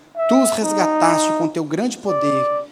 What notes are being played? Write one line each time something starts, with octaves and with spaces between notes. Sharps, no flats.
E5
D#4
D5